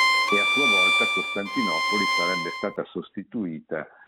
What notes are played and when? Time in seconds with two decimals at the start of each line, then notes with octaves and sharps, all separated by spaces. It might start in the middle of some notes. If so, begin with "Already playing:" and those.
Already playing: C6
0.32 D6
1.50 C6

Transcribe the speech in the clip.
e a sua volta Costantinopoli sarebbe stata sostituita